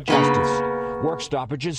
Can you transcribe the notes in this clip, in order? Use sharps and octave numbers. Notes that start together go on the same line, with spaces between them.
C#3 A#3 B3